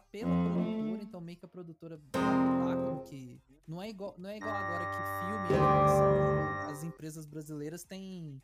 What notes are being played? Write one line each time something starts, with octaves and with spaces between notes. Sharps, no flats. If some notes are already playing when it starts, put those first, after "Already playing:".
F2
A3
F2 C3 G3 G#3 C4 A#4
G2 A#6
D2 D#3 G3 G4 C5